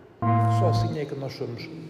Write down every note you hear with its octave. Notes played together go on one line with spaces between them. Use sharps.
A2 A#3 F5 C6